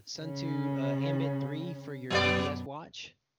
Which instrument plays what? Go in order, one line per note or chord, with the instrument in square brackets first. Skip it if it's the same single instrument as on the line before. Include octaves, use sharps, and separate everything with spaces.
[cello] C#3 C#4
[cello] F#2 B2 [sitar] F#3 B3 D5